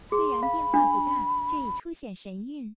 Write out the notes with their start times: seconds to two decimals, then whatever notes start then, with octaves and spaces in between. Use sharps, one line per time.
0.12 G#4 C6
0.42 F5 B5
0.74 D4